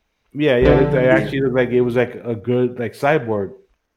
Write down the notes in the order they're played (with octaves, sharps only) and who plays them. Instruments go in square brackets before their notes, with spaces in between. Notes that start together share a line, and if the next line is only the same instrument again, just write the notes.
[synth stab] A#1 D3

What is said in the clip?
Yeah, yeah. It, looked- it actually looked like it was like a good like cyborg,